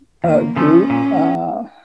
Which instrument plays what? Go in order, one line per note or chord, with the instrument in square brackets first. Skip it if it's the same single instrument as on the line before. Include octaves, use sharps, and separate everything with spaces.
[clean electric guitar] E2 [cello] A#3
[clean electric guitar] C#3 F3 A3 [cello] C#4
[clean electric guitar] A#2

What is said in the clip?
a group. Uh,